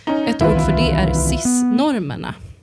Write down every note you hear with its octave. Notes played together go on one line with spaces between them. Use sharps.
C#4 D#4
C2 D#3 E3 E4 F4 B4
B3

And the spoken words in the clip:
Ett ord för det är cis-normerna.